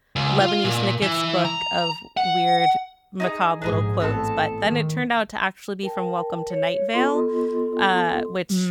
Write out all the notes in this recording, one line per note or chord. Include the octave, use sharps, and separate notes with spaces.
C#2
F4
A#2
E3
A#5
F#5
D#4 E4 G#4
A#1 G#2 D4 D#4 G#4
A1 B3 C4 A4
D#3
A#4 G5 A5
C#5
B3 F4 A4 D#5 C6